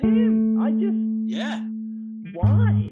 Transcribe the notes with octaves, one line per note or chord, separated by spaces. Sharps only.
A3
G#2